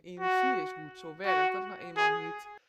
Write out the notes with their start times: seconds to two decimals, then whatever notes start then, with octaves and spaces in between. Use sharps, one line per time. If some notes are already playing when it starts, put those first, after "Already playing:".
0.20 F#4
1.26 F#4
1.97 G#4